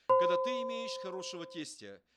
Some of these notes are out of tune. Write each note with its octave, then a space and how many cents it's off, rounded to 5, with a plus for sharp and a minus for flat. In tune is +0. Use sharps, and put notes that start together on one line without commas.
C5 +0 B5 +45